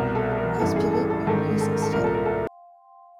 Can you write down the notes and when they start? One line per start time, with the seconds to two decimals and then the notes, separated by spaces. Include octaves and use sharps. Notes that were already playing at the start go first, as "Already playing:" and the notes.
Already playing: C2 B2 A#4
0.15 A4
0.32 A4
0.37 A#4
0.60 A1 G2 E3 A4
0.76 G#4
0.93 A4
1.10 A4
1.27 A1 G#2 D#3 A4
1.61 A4
1.71 A#4
1.82 A4
1.93 C2 A#2 A#4
2.04 A4
2.14 A#4
2.26 A4